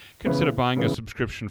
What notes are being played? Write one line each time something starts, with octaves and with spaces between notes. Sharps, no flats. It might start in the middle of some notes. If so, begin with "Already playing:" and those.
C#3 E3 B3 E4 B4
C#3 E3 B3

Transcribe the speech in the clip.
Consider buying a subscription